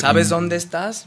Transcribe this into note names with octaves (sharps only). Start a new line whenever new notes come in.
E2 G#2 C#3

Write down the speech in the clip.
¿sabes dónde estás?